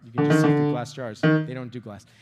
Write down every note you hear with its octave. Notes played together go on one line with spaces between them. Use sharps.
D3
D#3
D3
D#3